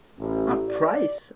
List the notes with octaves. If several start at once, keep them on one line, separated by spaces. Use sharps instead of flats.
A1
D5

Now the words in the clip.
un price,